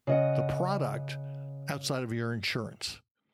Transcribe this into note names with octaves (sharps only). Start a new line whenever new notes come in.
C#3 D#5 F#5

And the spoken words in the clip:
the product outside of your insurance.